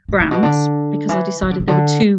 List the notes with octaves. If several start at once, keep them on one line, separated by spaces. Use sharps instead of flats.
A2
A2
B2
D3
E3
E3
D3
B2
D3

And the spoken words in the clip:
brands because I decided there were two